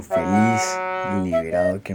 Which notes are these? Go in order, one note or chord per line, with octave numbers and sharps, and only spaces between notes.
F#3 E5
F#5
E5
D#5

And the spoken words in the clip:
feliz y liberado que